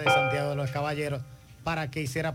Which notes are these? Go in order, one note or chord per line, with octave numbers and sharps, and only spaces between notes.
C5 G5 D#6 F6 D7 G7